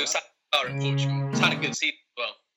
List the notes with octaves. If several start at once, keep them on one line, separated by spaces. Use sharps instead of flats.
C#3 D7
A#2 D#3